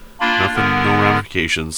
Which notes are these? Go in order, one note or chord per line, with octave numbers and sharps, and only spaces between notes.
A#3 D4 F4 B5
D3 B3 A#4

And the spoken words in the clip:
nothing, no ramifications.